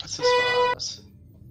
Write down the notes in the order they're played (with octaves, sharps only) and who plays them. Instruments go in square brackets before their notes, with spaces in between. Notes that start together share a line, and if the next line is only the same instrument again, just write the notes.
[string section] B4